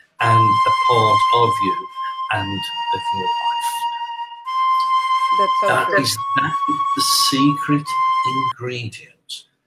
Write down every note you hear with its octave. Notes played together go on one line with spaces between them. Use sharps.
C6
C6
A#5
C6
C#6
C6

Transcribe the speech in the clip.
and a part of you and of your life. That's so that is, that is the secret ingredient.